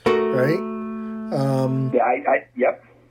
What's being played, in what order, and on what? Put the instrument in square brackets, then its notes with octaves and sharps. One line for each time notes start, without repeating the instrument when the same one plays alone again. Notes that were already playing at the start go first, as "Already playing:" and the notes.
[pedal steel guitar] A3 [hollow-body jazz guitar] F#4 A4 A#4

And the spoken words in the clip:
right? Um, yeah, I, I yep.